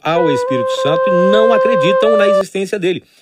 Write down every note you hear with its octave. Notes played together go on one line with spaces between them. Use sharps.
B4
C5
C5
D5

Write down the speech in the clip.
ao Espírito Santo e não acreditam na existência dele.